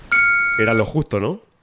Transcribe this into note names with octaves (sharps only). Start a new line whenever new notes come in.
F6 C#7